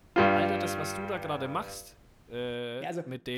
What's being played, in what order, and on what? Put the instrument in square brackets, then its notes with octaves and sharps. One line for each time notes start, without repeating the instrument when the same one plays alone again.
[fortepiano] G2 G3 F4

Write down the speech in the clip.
Alter, das, was du da gerade machst, äh, Ja, also mit dem.